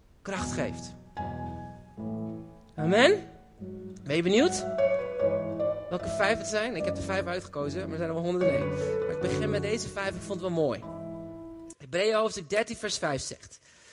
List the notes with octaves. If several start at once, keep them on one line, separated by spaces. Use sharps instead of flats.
E2 B2 F#3 G#5
E2 B2 F#3 G#5
A2 E3
A2 E3 F#5
G#2 F#3
G#2 F#3 F#5
E5
C#5
B4
G#2 E3 C#5
D5
G#2 E3 E5
F#2 E3 D5
F#2 E3
F#2 D3 F#3 C#5
B4
A4
B4
F#2 D3 F#3 F#4
G#2 E3
G#2 E3 E4